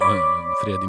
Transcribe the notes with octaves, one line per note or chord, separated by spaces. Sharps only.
C#5 D5 B5 D6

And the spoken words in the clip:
eh, fred i